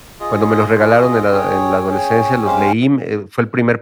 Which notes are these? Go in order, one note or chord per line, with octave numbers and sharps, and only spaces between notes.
F4 G#4 D#5
F4 G#4 D#5
C#4 G#4 C#5 G5
C#4 G#4 C#5 G5
G#3 C#4 G4 C5 F5